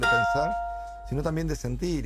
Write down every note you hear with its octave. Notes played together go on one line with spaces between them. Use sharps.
F5 A#5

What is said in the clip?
de pensar, sino también de sentir